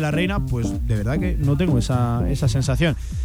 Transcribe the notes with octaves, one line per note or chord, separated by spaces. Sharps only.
G3 A#3 D4
C3
G3 A#3 D4
A2
G3 D4
A2
G3 D4
A2
F3 C4
A2